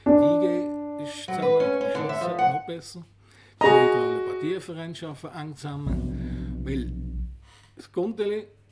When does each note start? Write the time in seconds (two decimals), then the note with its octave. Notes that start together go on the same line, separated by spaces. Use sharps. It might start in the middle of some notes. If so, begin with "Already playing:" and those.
0.06 D4
1.28 F#3
1.42 B4
1.60 C#4
1.81 C#4
1.95 D3
2.09 E5
2.21 F3
2.39 F#5
3.61 F#4 G#4 D#5 A#5
5.86 B1 C3 F3